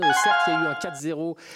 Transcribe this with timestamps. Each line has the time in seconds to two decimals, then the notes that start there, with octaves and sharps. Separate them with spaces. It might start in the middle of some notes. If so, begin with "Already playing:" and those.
0.02 G#5
0.10 F#5
0.17 C6
0.24 G#5
0.31 F5